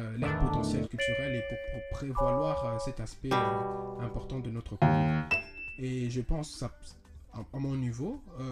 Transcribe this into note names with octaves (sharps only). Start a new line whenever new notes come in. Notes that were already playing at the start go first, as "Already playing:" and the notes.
E2 A2 D3 D#3 A3 D4
C#5 A6 C7 D7 F#7
C#5 G#5 B5 D6
B2 G3
D#2
E7